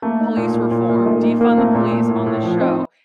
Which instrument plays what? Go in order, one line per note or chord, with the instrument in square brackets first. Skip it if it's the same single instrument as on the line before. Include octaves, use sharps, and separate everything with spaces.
[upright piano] A3 [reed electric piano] A#3
[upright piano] D#4
A#2
A#2
A#2
A#2
[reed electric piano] G3
[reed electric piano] A3 [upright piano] D#4
[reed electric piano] A#3 [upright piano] D#4
[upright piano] A#2 [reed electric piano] A#3
[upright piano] A3 [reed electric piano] C4
[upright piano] A#2
A#2
A2
A2
F3
[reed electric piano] C4 [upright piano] D#4